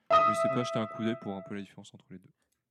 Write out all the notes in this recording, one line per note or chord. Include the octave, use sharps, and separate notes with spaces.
E5 D#6